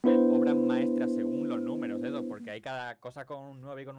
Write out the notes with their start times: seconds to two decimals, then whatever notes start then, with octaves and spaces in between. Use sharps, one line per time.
0.04 B3 D4 E4 B4 C5